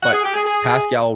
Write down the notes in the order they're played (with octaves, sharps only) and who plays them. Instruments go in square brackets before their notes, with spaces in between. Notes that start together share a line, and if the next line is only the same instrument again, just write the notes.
[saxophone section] F#5
G#4
G4
G#4
G#4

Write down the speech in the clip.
But Pascal